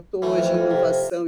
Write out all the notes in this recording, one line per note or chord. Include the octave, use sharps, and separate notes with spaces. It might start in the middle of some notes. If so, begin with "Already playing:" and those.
E3 A3
F2
F2
C3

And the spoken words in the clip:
estou hoje em inovação